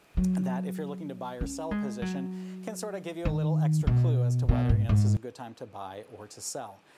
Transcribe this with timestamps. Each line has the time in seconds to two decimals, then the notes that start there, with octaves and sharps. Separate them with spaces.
0.17 F#3
1.41 C#4
1.71 G#3
2.02 F#3
3.25 D#3
3.87 B2
4.49 B2
4.69 G#2
4.89 G#2